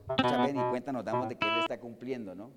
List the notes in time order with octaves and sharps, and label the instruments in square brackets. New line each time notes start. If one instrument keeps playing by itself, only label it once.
[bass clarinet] C3
[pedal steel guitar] C4
[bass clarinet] B2 [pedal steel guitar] B3
[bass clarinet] B2
B2
B2
A2
[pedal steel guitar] E4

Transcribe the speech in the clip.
muchas veces ni cuenta nos damos de que Él está cumpliendo, ¿no?